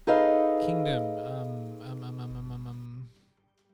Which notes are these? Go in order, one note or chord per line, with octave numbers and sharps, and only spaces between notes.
D#4 G#4 A4 B4 D#5 F5